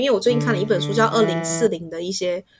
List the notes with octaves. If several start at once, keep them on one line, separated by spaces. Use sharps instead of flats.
D3
D3
E3